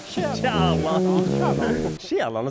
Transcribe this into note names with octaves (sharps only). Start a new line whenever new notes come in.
A1
E2
F#3
C#2
D#2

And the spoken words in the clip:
Kjærland. Kjærland.